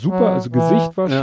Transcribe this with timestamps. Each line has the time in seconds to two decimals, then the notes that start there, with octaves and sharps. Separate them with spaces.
0.09 F#3
0.53 E3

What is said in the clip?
super. Also Gesicht war Ja.